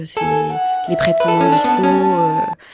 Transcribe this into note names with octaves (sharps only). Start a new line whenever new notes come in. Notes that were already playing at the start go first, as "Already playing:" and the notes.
A4 G#5
F#5
E5
B4
A4 A5
C#4
D4
B3
C#4
A5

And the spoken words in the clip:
C'est les prêtres sont moins dispo. Euh,